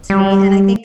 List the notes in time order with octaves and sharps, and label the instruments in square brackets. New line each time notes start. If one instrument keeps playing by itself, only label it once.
[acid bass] G3